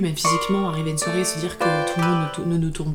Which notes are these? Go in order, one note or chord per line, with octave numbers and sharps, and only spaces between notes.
A#4 D5 C6 C#6
A3 D5
F4 B4 C5 D5 G5
G4 B4 D6 E6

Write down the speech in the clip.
même physiquement, arriver à une soirée, se dire que tout le monde ne, nous tourne